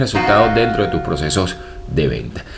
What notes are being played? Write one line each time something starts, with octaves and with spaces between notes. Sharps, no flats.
D#4 F4 F#4